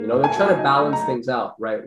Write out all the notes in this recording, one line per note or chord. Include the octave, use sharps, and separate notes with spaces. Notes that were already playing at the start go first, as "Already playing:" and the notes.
Already playing: A#3
A2
G#5
F#3
D#4
A3
A#5